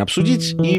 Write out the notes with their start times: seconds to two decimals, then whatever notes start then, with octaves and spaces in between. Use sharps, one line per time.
0.20 E3
0.59 E3